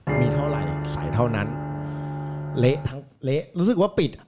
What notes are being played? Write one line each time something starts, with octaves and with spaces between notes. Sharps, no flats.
G1 D2 D4 G#4 D5 C7